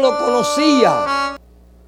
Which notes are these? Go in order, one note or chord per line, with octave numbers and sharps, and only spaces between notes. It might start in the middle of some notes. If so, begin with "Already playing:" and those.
D4
C#4